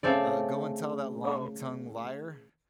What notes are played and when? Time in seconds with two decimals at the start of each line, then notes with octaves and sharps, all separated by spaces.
0.03 C#3 A3 C4 D5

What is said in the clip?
Uh, go and tell that long tongued liar.